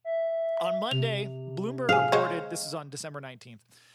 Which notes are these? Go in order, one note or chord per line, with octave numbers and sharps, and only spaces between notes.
E5
C3 F7
G#4 F5 G#5
G#3 C5 C#5